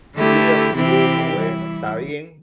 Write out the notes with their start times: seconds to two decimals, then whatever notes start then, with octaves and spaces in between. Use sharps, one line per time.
0.14 D3 A3 E4 G4
0.73 C3 E3 C4 E4 G4
1.31 E3 G3 E4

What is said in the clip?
Cuida a su grupo, bueno, está bien,